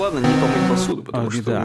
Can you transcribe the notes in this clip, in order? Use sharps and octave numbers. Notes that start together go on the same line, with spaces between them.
D#3 B3 C4
F#3